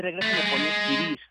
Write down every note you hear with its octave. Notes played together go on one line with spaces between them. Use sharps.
A3
G#3
G#3
G#3